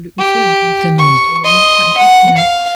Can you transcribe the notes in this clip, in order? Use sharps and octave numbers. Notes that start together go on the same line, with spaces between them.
G4
C#6
D#5 C6
F#5
F5